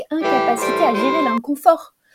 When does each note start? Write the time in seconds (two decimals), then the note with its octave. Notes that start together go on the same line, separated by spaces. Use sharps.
0.21 A2 E3 G3 G4
0.56 A2 E3 G3 C5
0.93 A2 G3 C5